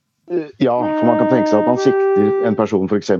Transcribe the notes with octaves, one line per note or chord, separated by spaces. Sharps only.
D#4
G4